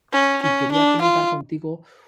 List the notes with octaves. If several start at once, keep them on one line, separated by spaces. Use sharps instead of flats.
C#4
C#4
D4
F4